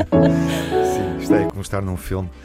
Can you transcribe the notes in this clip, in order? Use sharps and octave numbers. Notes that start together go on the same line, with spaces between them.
E2 C#3 E3 A4 C#5
F#4 A4
E3 E4 G#4